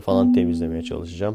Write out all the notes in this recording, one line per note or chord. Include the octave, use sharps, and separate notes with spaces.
B3